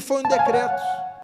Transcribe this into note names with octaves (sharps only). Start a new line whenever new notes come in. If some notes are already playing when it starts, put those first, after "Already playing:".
A5
F5
G#5
C#5
F#5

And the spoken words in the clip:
foi um decreto,